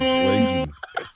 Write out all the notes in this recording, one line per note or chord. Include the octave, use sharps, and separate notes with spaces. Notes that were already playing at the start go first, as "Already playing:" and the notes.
Already playing: C4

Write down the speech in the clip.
OLG ni.